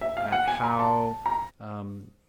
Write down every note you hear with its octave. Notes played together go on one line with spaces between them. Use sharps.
E5
F5
F#5
G#5
A#5
A5
A#5